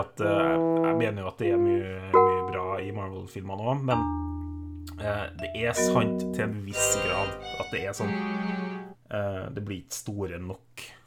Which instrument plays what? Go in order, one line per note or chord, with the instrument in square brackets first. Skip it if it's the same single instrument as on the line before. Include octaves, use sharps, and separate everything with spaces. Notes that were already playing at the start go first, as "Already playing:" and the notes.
[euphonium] E3
F4
[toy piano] F#4 A#4 F#5
[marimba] E2 D4 A#5
E5
F#3 B3 F#4 A#4 D#5
[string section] G#1 G4 B4 C5 D#5 F6
F#5
F#3 G#3 G4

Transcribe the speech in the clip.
at uh, jeg, mener jo at det er mye, mye bra i Marvel-filmene òg, men uh, det er sant til en viss grad at det er sånn. Det blir ikke store nok